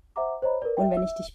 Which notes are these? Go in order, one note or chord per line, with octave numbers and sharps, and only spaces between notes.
C5 E5 F#5 A#5 D6
C5 C#5 D#5 A#5 B5
A#4 B4 D5
E5 G5
E5 E6